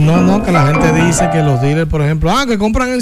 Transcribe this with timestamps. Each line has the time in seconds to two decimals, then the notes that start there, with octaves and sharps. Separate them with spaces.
0.13 F#1 B2 C#4 D#6 D#7
0.28 E1 A3 C4
0.54 C#5 D5 F#5 B5 E6 C7
0.74 D#2 C#3 A#3 C4 C#6 D7
0.99 C2 F#6 F7
1.18 D5 E5 F5 G5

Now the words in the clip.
no, no, que la gente dice que los dealers, por ejemplo, ah, que compran en